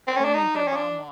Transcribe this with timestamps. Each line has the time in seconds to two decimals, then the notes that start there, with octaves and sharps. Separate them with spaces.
0.07 C4
0.17 C#4
0.25 D4
0.34 D#4
0.56 D4
0.68 C#4
0.77 D4